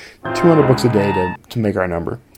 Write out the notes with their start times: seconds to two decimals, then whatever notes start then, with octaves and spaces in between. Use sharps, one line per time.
0.24 A1 C4 D#4 F4 G6
0.59 C#2 G#3
0.96 A5 A#5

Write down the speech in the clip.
200 books a day to, to make our number.